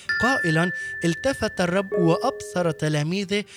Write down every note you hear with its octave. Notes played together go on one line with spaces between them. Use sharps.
F6 A6
G#4 D#5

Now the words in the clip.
قائلا التفت الرب وأبصر تلاميذه